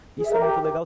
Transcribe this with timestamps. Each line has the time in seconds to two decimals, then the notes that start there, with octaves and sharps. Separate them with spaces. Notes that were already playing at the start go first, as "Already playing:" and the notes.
0.18 G#4
0.25 E5
0.33 A#4
0.40 G4